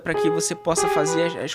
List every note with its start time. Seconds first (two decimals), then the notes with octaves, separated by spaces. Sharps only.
0.14 G#4
0.77 G4 G#4
1.07 B4